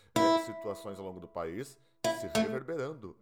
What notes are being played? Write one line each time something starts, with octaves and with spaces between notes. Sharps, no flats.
E4
E4
A3